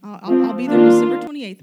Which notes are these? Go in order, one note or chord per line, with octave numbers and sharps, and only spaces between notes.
F3 C4
D#3 A#3 D4 F4